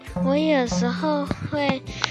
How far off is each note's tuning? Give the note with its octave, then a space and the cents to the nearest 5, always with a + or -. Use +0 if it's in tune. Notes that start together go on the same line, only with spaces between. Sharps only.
F3 +40
F3 +45